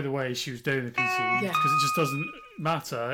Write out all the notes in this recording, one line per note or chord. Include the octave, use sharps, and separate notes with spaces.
F#4
D#6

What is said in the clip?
the way, she was donor conceived Yeah. because it just doesn't matter.